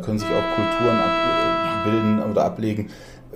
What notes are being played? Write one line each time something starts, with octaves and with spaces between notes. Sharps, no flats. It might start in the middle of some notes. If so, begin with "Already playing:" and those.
E4 E5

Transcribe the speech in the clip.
können sich auch Kulturen abbilden ja. oder ablegen